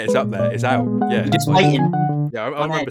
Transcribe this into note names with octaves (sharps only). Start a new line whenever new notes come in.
G#3 B4
A#2
A#2 D5
A#2
B3 F5
G#3
G#3 F#5
A#2
D3 F5
D3
D3 F#5
F3 G#5
D3 F#5
D3